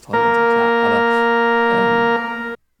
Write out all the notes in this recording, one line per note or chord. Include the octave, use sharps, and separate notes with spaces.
A#3 A#4